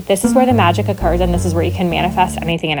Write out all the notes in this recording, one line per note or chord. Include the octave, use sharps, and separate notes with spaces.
A#3
G#2
A#1
F#2
D2